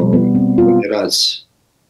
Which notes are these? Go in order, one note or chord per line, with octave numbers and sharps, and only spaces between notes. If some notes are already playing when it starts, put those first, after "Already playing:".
Already playing: B2 G3
B3
C4
F4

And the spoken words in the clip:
выміраць